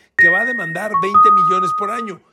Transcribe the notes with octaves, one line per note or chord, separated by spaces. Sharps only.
A#6
C#6
D#6